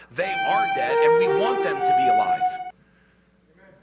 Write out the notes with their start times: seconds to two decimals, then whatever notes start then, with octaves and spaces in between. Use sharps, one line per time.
0.25 G5
0.87 A#4
1.25 G4
1.78 F#5